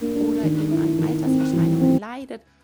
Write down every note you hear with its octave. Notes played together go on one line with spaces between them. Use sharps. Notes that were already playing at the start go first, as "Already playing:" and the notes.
Already playing: A#3 D4
D4
D#3
E4
D#3
C4
E3
C4